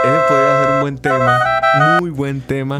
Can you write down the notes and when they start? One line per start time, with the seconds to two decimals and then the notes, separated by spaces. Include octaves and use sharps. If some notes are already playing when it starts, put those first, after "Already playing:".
Already playing: C5 E5
1.06 F#5
1.09 C5 E5
1.20 E5
1.27 D#5 F#5
1.40 F#5
1.45 E5 G5
1.62 E5 G5
1.80 D#5 F#5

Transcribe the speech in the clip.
Ese podría ser un buen tema, muy buen tema.